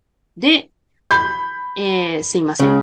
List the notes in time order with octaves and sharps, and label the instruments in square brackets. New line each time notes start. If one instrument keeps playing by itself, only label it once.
[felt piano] B5 G6
[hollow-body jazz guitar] C#2 C#3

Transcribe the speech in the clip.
で、えー、すいません。